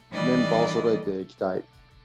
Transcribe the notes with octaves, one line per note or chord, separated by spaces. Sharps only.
D#3 E3 G3 D4 D5 D#5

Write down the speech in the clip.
メンバーを揃えていきたい、